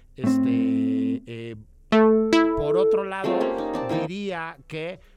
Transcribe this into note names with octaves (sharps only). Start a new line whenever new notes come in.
A2 C4
A3 A4
E4
G#3 A3 C4 F4
A#3 C#4 G4
D#4
C4 D5 A5
E3 A#3 D#4 G5